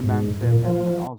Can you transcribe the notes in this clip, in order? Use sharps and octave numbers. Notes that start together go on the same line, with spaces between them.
G#2
A#2
F3